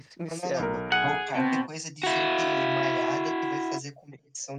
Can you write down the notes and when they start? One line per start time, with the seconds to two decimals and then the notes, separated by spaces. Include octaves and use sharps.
0.59 B1 A#4
0.92 G#4 F#5
1.35 B2 C4 C5 A5
2.03 E4 F#4